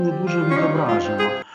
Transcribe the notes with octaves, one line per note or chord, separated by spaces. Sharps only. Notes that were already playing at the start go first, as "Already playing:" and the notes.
Already playing: C4
G3
F4
G3
C#4
G2 D#4
G3
G3 F4
C4
C3 G#4